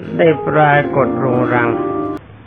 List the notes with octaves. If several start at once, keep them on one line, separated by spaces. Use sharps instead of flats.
A#4
G#4
G4
F4
C4
A#3
D4
C4
D#4
D4
D#4
F4
G4
F4
D#4
D4